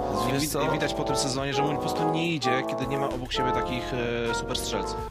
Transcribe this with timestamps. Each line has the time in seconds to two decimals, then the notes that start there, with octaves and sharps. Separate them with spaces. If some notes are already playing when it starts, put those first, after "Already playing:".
Already playing: D2 C#3 F#3 B3
0.15 C5
0.60 A2 E3 G3 A#4
1.07 A4
1.52 G#2 D#3 F#3 B3 G#4
1.98 G#4
2.43 A2 E3 A3 G4
2.90 G#4
3.36 G#2 F3 G#3 A4
4.27 C2 B2 F#3 A#3 A#4
4.73 A4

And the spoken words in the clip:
I, wi-? I widać po tym sezonie, że mu po prostu nie idzie, kiedy nie ma obok siebie takich e, super strzelców.